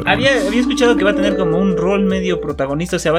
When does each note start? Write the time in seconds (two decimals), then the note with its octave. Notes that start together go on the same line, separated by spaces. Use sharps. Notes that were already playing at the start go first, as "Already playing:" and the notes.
Already playing: D4
0.10 D4
0.27 B3
0.37 C#4
0.45 B3
0.53 C#4
0.63 D4
0.74 D4
0.85 E4
0.97 C#5
1.06 D5
1.14 C#5
1.23 B4
1.31 A4